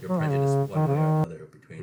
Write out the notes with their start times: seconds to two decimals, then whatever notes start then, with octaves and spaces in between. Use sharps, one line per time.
0.09 F#3
0.20 D#3
0.31 C#3
0.75 D#3
0.87 C#3
0.98 D#3